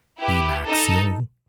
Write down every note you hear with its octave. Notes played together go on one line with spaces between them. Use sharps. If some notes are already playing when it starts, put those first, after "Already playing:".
E4 G4 B4
D#4 A4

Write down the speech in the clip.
y la acción